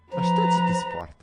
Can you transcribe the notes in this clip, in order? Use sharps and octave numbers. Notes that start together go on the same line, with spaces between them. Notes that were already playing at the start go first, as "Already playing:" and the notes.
F3 B4 A#5